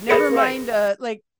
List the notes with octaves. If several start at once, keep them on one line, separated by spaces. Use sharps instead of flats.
G#4 A#4 B4 B5 A#6 C#7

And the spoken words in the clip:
Never That's right. mind, uh, like